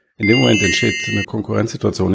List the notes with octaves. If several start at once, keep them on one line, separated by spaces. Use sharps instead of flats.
C7
F7
F#7
E7
A#6